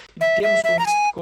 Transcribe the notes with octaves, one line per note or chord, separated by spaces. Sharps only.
E5
E5
E5
A#5
G#5